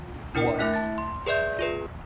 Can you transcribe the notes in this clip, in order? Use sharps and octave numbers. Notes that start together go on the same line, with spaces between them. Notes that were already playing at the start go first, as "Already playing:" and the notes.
D4 E4 A#4 G5 C#7
A3 E4 E5 F#6 B6
A5 A6
C6
G#4 B4 D5 E5 G6
F4 G#4 B4